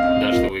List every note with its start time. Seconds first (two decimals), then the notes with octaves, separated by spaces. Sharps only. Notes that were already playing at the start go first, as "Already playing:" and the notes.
Already playing: C4 D#5 F5
0.32 F4 A#4